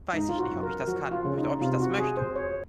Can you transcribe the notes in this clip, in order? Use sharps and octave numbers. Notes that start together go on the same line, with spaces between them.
G#2 D#4
F4
F#4
F#2
A#4
F3 F#4
F4
C#3 C#4
D#4
C3 F4
F#4
G#4
C5
C#5